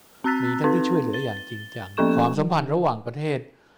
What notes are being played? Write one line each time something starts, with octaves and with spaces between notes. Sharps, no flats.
C4 A#5 E6 F#6 A6 B6
C4 D#4 B4
A6 G7
F3 A#3 C#4 A4 C#6 E7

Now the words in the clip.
มีทั้งที่ช่วยเหลืออย่างจริงจัง ความสัมพันธ์ระหว่างประเทศ